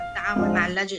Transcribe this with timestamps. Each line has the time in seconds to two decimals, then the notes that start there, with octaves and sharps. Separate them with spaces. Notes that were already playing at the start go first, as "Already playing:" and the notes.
Already playing: F5
0.36 G#2 F3 G#3 D4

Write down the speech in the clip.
التعامل مع اللاجئ